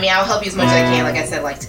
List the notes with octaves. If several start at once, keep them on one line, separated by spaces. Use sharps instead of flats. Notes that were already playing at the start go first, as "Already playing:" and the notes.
B2 B3 E4 B4